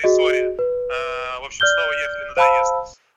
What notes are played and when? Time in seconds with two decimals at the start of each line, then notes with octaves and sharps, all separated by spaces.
0.04 F#4 G#4 D#5
0.59 B4
1.60 D5 F6 G6 G7
2.37 C5 F5 A5 B5 E6